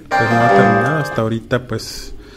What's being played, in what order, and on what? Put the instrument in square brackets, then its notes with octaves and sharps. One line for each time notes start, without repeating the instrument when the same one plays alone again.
[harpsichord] C4 [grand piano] A#4 D5
[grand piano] G#4 C5
[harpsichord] F3
[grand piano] A#4 D5
[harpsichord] G2
[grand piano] G#4 C5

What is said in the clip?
pues no ha terminado. Hasta ahorita pues